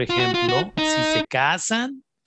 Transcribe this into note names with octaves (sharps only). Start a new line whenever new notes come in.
F4
F#4
F4
F#4
D#4